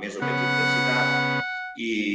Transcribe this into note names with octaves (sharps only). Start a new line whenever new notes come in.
C#3 B3 F#5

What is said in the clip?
més o menys intensitat, i,